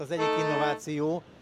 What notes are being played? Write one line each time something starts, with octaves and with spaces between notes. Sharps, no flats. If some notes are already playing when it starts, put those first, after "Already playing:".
A3 D#4 A4